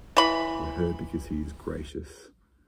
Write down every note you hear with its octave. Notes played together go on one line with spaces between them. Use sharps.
E3 B5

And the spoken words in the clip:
We're heard because He is gracious